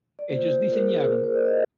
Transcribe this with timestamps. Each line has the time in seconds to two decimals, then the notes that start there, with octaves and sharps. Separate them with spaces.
0.19 D5
0.29 A#3 F4 C5
0.71 A#4
0.86 G#4
0.99 G#4
1.14 A#4
1.24 C5
1.34 D5
1.45 D#5